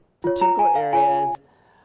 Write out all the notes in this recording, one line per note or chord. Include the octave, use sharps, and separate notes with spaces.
F4 C#5
A#5
G#5
F5
F4 C#5 G#5